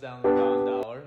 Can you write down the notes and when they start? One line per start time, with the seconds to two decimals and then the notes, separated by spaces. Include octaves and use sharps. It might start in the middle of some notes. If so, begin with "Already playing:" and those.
0.24 B3 D4 G4 B4 D5